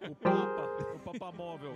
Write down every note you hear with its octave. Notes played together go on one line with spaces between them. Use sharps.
F3 G3 G4 G#4 A#4 C5